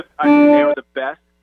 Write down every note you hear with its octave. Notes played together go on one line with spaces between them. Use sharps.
D4